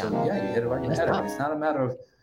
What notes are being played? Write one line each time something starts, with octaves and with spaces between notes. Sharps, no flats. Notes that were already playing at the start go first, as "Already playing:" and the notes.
C3 D#3 F3 G#3 A#3
B2 G3 G5 A5
E2 E3 F#3
C#3 D#4 C#5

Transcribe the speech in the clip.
So yeah, you hit it right in the head. I mean, it's not a matter of